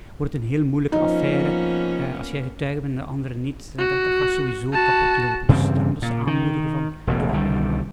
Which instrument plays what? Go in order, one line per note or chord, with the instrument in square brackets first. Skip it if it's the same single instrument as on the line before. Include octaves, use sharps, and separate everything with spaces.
[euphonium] F3 [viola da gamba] A#3 B3 C#4 [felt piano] D#4
[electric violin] F#4
F#4 A5
[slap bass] G2 C#3 E3 C4
A#2
D#3
E1 A1 B2
C2 D3 D#3 G3